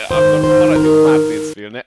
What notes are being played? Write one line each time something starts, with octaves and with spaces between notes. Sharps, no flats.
G#2 D#3 C5
C5
A#4